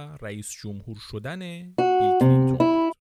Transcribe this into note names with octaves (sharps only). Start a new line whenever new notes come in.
F#4
C3
E4